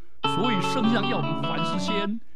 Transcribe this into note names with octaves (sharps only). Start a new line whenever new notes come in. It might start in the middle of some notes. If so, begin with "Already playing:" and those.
C#3 A4
A4
F#3
A4
C#3 G4
G4
D2
E4
E3 E4
E4
F#2 D4
E4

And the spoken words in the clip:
所以圣经上要我们凡事谢恩。